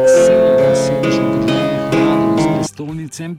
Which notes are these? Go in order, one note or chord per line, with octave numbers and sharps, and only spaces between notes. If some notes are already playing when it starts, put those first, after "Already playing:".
Already playing: C3
F3 A3
C#3
E3 G#3
C#3 D#5
E3 G#3
D#3